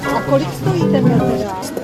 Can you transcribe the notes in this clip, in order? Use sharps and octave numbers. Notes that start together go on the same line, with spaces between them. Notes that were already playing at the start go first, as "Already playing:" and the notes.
C5 D5 C#6 F6 G#6 B6
C#3
B2 D3 D#3
D3 G3 C#4 A4 B4
C#3 E3 F3 B3 C#4
B3 G4 C5 D#5 F#5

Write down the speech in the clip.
A kolik stojí ten teda?